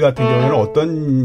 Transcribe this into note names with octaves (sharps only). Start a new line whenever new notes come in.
A3